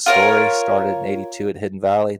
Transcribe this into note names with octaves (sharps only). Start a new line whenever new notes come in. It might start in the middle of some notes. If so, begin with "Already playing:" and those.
F4 A#4 C#5